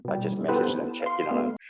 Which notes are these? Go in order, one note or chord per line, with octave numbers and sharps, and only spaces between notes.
B2 G3
B3 E4 G4 A4 B4 C5
F5 C6
G#3 A3 B3 F5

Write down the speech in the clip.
Like just message them, check in on them,